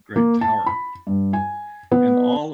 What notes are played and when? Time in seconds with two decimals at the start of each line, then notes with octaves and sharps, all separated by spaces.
0.16 A#3
0.41 A5
0.66 B5
1.07 G2
1.33 G#5
1.91 B3